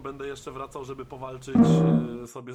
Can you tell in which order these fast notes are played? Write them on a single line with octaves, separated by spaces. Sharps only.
B3 A#3 E3